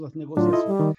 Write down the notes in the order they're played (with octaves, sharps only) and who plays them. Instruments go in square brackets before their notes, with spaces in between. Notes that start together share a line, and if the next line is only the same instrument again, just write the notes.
[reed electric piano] A2 F#3 D4 [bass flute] F4
[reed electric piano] E4 A4 D#5
[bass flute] G3
[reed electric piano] D#3